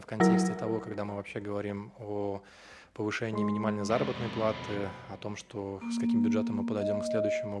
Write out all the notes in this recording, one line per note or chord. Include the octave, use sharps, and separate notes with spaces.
F#3 E4 A#4 A#6
G#3 C6
F2 B2
A#3
D#5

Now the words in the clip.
в контексте того, когда мы вообще говорим о повышении минимальной заработной платы, о том, что с каким бюджетом мы подойдем к следующему